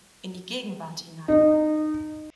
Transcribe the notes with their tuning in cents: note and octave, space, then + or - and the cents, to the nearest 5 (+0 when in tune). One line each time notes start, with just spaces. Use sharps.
D#4 -20